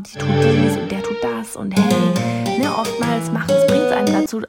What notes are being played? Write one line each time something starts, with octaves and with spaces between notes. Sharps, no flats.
G2 C#3 D4 A4 G5 G#6
A#4
G#3
F3
A#2
G4
D#5
A#4
E3
C#4
B3
D#4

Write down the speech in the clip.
die tut dies und der tut das und hey, ne, oftmals macht's, bringt's einem dazu